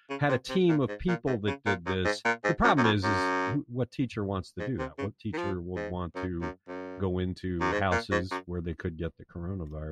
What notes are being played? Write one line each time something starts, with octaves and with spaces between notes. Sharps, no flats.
C#3
C3
C3
A#2
G#2
A#2
G#2
C#3
A#2
F#2
G#2
A#2
G#2
F#2
F#2
F2
F#2
G#2
C3
C#3
D#3
F3
G#2
F#2
F#2
F#2
F#2
G#2
A#2
G#2
F#2